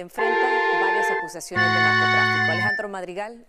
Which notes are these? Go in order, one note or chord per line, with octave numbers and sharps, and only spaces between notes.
F4 G4 A4 A#4 A5 C6
A2 F#4 F#5 C6 A6